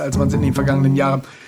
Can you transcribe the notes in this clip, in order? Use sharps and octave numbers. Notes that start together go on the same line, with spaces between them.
B1 F2 G#3
F#1 F2 A2
C2 C#3
C#3 F#3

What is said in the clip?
als man es in den vergangenen Jahren